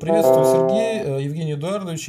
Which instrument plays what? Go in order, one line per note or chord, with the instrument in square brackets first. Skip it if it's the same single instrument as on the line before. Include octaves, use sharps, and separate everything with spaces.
[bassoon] E3
C3